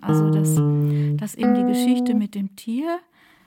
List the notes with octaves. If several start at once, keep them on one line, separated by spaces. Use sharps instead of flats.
D#3
D3
B3